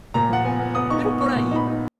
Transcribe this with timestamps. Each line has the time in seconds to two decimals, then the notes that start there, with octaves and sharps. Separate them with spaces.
0.14 A#2 A#5
0.29 F3 F#5
0.45 B3 G#5
0.60 B3
0.75 B3 D#6
0.90 D#4 C#6
1.05 B3
1.21 B3 C#6
1.36 A#2
1.51 D#4 B5
1.66 D#4